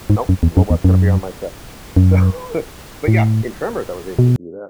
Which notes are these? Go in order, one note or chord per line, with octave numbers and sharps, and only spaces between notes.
G#2
F#2
E2
F#2
E2
F#2
F#2
A2
B2